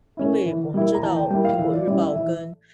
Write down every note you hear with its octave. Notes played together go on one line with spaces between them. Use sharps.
A#3 C#4 E4
E3
G3 A#3 E4
A#5
E3 A5
G5
G3 A#3 E4 G5
F5
E3 E5
D5
G3 C#4 E4 D5
E5
E3 E5